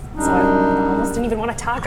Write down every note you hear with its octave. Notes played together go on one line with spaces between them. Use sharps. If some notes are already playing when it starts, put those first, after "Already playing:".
F#2 G3 D4 D#4